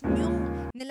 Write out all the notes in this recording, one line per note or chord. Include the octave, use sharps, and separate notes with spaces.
D#2 C#3 F3 G#3 C#4